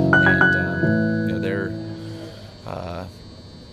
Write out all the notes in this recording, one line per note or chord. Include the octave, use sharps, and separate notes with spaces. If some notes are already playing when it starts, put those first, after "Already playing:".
Already playing: F#2 C#3 E3
F#6
G#6
F#6
A2 E3